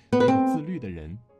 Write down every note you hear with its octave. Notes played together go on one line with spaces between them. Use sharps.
B3
B4
C4